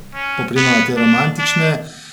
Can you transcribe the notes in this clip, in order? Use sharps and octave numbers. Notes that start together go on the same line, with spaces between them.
C#4
B3
D4
D4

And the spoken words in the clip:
poprimala te romantične